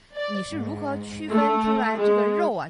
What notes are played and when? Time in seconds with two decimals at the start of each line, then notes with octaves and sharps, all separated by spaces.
0.15 D5
0.51 G#2
1.28 A3
1.96 G#3